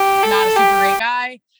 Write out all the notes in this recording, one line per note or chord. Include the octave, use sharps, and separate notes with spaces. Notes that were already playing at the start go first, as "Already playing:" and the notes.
Already playing: G4
A4
G4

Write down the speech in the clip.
not a super great guy.